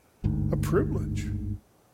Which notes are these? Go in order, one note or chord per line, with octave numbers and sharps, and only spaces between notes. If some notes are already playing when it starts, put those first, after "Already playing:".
G1 D2 G#2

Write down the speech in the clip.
a privilege